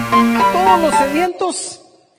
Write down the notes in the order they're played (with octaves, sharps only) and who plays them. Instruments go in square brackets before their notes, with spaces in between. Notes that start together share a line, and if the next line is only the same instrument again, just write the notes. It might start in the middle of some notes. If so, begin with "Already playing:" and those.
Already playing: [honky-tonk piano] A#2
[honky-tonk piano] A#3 [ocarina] C6
[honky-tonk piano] G3 [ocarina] B5
[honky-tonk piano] G3 [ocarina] A#5
[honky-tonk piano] G3 [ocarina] A5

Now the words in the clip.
A todos los sedientos,